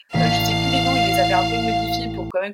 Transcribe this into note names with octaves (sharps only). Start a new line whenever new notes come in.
A1 A#3 F5 B6